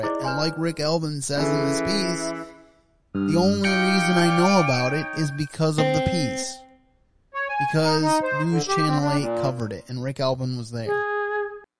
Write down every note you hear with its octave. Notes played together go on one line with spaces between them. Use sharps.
E4 G#4 C5 D5 D#5
B4 C#5 G#5 C6
E3 C#4 G#4 A4
G2 D#6 F6
D#4 F4 G4 G5 C#7
D5 F5 D6
D#4 C#5
C4
C#5
G#5
D#4
D#4
C5
D3
G4
C4
D4
A#2
G#4